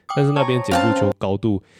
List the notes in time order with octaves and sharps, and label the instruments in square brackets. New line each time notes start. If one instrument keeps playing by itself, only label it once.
[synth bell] G5 D6 D#6
[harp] C#5 A#5 [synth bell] A5
[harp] C4 [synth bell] C#4 [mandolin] F5 G5 A5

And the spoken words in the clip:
但是那边减速丘高度